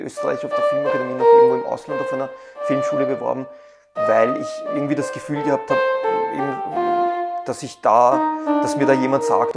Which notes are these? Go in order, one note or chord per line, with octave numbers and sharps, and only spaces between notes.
D5
D5
C5
A#4
C5
D5
D#5
D5
C5
A4
C5
A4
G4
F4
D#4
D4
D#4
A#4